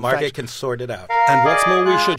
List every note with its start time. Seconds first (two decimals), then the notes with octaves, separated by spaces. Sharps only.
1.10 A#4 F5
1.45 G#4 D5 D#5
1.85 G#3 F4 F#6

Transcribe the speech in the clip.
market fact, can sort it out. and what's more, we should